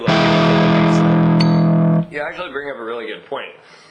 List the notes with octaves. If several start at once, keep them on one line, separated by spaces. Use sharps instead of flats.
E3 G#3 E4 G5